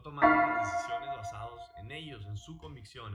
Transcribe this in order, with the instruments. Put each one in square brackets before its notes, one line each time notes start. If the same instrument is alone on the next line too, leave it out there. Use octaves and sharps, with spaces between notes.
[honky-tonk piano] F5 B5 C#6 F6 A6 B6